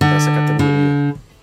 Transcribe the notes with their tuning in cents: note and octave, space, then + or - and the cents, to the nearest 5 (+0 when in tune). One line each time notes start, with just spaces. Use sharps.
D3 +25
D3 -40